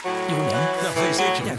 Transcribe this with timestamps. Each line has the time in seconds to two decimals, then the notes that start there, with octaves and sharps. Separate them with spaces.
0.05 A2 F#3
0.28 A2
0.52 E3
0.73 E3
0.96 A2 E3
1.18 A2 F#3
1.41 E3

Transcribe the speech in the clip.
Jeroen M. Nou, gefeliciteerd Ja, Jeroen.